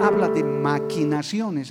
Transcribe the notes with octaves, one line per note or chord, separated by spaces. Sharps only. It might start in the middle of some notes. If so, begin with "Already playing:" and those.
Already playing: G3 A3
A3